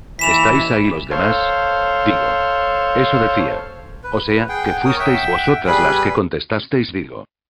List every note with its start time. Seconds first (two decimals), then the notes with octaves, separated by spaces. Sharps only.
0.19 D#2 E3 B6 E7 F7
1.11 A4 C5 C#5 F5
4.04 B4
4.49 G#4 F#5 G5
4.85 A#4 C#5 D#6
4.99 E5 F#5 G5
5.67 G3 G#4 B4 B5